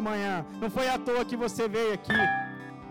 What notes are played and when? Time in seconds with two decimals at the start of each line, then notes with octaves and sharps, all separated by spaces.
2.10 A6
2.15 G#6
2.19 G5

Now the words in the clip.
manhã. Não foi à toa que você veio aqui.